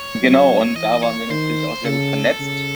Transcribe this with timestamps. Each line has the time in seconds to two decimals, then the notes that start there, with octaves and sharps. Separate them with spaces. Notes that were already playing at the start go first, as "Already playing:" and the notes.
Already playing: C#5
0.21 F#3
0.75 E3 D#5
1.03 C#5
1.30 D#3 C5
1.84 C#3 A4
2.40 C#3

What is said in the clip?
Genau, und da waren wir natürlich auch sehr gut vernetzt.